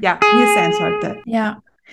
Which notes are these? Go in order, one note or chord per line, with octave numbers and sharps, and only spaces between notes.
G#4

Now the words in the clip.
ja, wie es sein sollte. Ja.